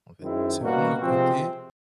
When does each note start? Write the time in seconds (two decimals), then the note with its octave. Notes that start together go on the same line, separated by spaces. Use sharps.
0.20 F#2 D#3 G#3 C4 E4
0.61 B2 G3 A#3 C#4 F#4
1.00 C3 F3 G#3 C4